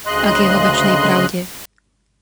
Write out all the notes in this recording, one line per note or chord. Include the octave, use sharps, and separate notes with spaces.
D2 C#3 D#5 C6 F#6